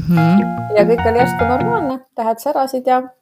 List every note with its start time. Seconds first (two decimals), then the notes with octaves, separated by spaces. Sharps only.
0.17 A#2 F5 G#5
0.38 F3 A#3 F4
0.58 A#2
0.78 F3 A#3 F4
0.98 F2 F#5 A#5
1.19 C3 F3 A#3 F4 F#5 A#5
1.39 F2 F5 G#5
1.60 C3 F3 A#3 F4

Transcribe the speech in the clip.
-hmm ja kõik oli järsku normaalne, tähed särasid ja